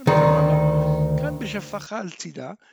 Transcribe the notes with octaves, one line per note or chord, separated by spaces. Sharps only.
D2 D#3